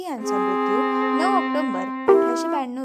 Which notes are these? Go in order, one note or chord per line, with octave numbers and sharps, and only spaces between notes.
C4 G#4
E4 G4 A#4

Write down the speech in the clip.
यांचा मृत्यू नऊ ऑक्टोंबर अठराशे ब्याण्णव